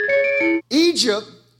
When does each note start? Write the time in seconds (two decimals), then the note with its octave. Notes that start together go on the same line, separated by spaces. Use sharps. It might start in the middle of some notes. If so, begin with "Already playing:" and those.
Already playing: G#4 G#6 A6
0.08 C#5 C#7
0.24 D7
0.40 E4 C#7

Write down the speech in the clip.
Egypt